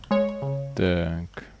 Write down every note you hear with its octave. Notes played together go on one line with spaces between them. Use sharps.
G#3 C#5
C#3